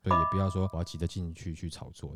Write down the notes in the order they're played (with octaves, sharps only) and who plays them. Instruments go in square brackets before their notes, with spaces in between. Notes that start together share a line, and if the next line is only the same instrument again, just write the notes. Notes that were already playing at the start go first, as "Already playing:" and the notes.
[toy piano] D#5 E5 B5 D6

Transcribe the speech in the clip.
所以也不要说我要急着进去去炒作。